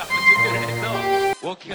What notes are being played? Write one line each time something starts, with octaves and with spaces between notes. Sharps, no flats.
C6
A#2
G4